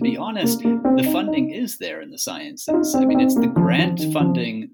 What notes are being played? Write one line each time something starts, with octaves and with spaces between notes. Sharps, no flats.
A#3
A#3
A#3
C4
D#4
D#4
D#4
F4
C4
D#4
C4
A#3
F3
F3
D#3
F3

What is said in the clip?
be honest, the funding is there in the sciences. I mean, it's the grant funding